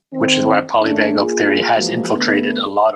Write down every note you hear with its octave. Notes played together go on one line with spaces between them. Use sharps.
D#3 C4
D#3 A3 A#3 C#4 D4
A#3 F4 G#4
E3 F3 G#3 A#3 F#4
D3 A3 B3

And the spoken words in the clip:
which is why polyvagal theory has infiltrated a lot